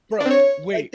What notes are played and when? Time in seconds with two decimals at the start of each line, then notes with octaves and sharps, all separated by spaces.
0.20 D4
0.25 C4
0.31 C#5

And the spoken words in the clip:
Bro, wait.